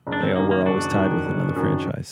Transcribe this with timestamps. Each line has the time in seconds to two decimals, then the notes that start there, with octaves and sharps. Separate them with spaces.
0.07 F#1
0.12 D4
0.22 C4
0.36 F#2 D#3 A#3
0.51 A#3
0.66 F#1 D4 F#4
0.95 F#2 D#3
1.26 F#1
1.56 F#2 D#3